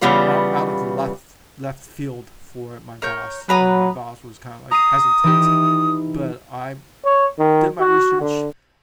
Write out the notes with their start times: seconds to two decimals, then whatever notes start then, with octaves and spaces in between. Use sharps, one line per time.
0.01 C#3 E3 G3 B3 F4 B4
3.02 A#4 C#5 G6
3.49 F#3 B4 A#5 D#6
4.71 A#5 D#6 C7 D#7
5.24 E3 D#4 G4
7.05 C#5
7.39 D#3
7.81 F#4
8.21 D3